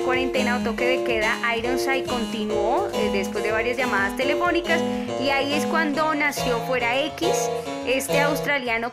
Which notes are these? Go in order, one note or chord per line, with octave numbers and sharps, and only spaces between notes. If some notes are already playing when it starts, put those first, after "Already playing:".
Already playing: A#2
G#3 D#4
A#2
G#3 D#4
A#2
G#3 D#4
A#2
G#3 B3
A#2
G#3 B3
A#2
G#3 B3
A#2
G#3 B3
C#3
E3 A#3 C#4
C#3
E3 A#3 C#4
C#3
E3 A#3 C#4